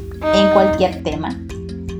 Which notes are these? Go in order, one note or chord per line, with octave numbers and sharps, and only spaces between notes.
D#4